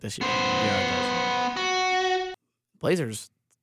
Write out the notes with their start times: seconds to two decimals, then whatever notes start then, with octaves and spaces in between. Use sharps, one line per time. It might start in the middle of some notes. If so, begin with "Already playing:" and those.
0.21 B3 C5
1.56 F#4